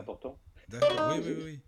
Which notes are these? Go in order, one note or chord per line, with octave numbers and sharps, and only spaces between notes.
D4
F#4
D#4